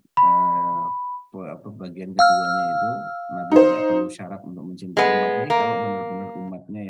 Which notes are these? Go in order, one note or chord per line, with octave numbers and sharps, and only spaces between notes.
B5
F5 E6 F6
D#4 C5
G#3 B3
A#3